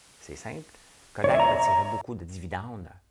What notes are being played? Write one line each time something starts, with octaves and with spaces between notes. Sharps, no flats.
C#5
D5
E5
A#5